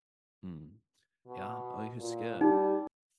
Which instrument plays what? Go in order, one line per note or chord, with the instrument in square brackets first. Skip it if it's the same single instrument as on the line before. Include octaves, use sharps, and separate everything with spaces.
[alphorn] B2
A#2
[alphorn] G3 [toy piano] D#4